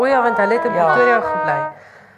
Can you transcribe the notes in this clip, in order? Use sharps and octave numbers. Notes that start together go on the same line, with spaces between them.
A#4
E4
F#4
D#4